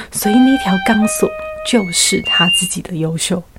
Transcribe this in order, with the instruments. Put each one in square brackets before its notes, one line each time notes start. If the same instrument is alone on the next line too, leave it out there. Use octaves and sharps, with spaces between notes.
[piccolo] G5
D#5
C#7
F7